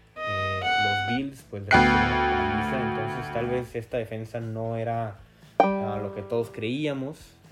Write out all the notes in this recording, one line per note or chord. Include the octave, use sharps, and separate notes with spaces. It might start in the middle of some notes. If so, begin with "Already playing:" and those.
D#5
F#5
D2 B3 G5 F#6 C7
G3 G5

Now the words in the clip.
eh, los Bills pues les pusieron una paliza. Entonces tal vez esta defensa no era lo que todos creíamos.